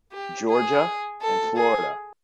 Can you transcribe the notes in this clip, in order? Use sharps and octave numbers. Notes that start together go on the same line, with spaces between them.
G4
G#4
A4
G#4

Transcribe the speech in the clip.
Georgia, and Florida,